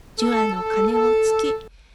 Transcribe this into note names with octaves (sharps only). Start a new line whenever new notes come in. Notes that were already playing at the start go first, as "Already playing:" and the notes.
A4
A4
A4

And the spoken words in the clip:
除夜の鐘をつき、